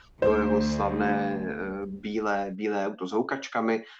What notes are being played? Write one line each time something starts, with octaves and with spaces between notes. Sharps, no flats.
D2 C5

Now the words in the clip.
to jeho slavné uh, bílé, bílé auto s houkačkami